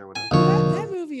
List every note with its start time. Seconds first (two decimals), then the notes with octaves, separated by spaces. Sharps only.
0.16 G#5
0.31 E1 D#2 D3 F3 C#5